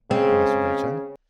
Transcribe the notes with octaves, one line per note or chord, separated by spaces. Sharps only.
C#3 G#3 C4